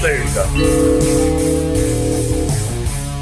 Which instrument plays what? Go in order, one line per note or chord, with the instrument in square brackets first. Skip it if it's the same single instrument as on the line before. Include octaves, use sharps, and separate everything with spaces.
[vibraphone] C#4 D#4 A4 B4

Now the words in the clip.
there you go. If